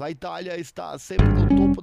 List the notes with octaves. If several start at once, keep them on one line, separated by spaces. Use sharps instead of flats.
G#1 G2
F1 G3 C#4